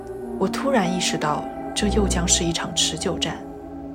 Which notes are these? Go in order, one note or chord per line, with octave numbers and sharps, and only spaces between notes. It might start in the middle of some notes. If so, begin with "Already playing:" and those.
A#3
B1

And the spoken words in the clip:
我突然意识到，这又将是一场持久战。